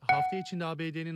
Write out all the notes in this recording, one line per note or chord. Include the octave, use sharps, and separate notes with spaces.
F#5